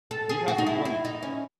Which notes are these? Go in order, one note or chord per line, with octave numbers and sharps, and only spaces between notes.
A4
G#4
F#4
D#4
E4
E4
D#4
C#4